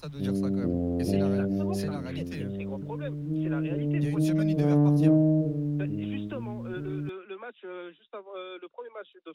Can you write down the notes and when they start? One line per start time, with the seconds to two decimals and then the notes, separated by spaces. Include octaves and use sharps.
0.19 G2
0.63 F2
1.07 G2
1.50 G2
1.95 F2
2.37 G2
2.81 D3
3.25 D#3
3.69 D3
4.13 D#3
4.57 D3
5.00 D#3
5.45 D3
5.89 G#2
6.31 A#2
6.76 D3